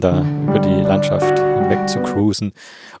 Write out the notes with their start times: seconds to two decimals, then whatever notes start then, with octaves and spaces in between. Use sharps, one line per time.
0.11 D3
0.48 G3
0.85 D4
1.22 F#4
1.60 G3
1.96 B3